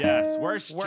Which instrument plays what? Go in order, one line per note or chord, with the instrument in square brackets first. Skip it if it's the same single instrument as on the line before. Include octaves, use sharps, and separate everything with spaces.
[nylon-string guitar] D#4